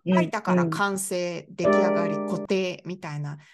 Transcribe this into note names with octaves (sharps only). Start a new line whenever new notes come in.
G#3 D4 G4 A#4 D5 E5